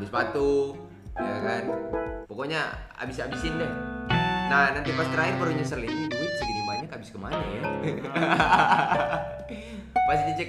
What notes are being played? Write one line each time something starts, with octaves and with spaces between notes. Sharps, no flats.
E4 F4 C#5
B3 F4 E5 G5 G#5
G#3 G4 E5 G5
E4 A#4 B4
E4 A4 B4 G#5
A3 B3
B2 E3 F#3 F#4 A5
C3
D#4
D5
G#5
G#2 D#4
C#2 C#5 A5 A#5
E4
G#5
D5
F#5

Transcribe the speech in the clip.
beli sepatu, ya kan. Pokoknya abis-abisin deh. Nah nanti pas terakhir baru nyesel ini duit segini banyak habis ke mana ya? pas dicek